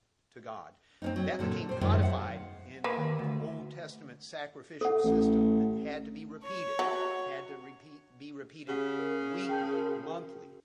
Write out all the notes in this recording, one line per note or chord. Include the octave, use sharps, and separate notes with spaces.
C4 C#4 D#4
F#3
A#2 D3 A4
C4 C5
F#2 A2 C3 D#3 F3 G#3
F5 F#5
A#3 B4
D#2
D2
A4 F#5
A1
C#5
F#3
C#3 G4 F#5 B6
A#4
G5 A5 G6
F#4 A#4